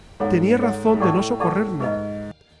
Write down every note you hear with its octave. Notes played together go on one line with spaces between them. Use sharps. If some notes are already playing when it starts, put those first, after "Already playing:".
G#2 A4 C#5 F#5
A4 C#5 F#5
G#2
A2 A4 D5 F#5 A5 C#6
A4 D5 F#5 A5 C#6
G#2 G4 B4 D#5